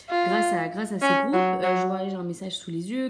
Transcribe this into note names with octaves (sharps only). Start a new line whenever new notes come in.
F4
C#4
F#3
F#3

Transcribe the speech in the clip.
grâce, à, grâce à ces groupes, euh, je vois, j'ai un message sous les yeux,